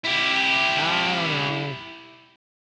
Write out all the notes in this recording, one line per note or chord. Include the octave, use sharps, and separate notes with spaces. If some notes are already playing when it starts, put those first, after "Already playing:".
E4 G4